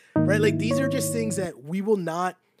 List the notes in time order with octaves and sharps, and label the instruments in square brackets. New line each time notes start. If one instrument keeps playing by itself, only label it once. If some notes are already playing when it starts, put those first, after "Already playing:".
[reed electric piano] G#2 D#3 A#3 D#4
E4
C#5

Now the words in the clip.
Right? Like these are just things that we will not.